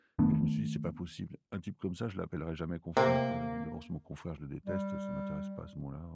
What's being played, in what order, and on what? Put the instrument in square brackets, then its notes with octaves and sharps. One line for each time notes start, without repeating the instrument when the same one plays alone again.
[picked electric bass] D#3 A3 B3 D4
[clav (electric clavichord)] C3 [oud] A#3
[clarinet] G3